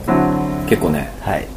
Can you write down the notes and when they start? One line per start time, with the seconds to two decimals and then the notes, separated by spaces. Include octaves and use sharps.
0.08 D3 F#3 C4 E4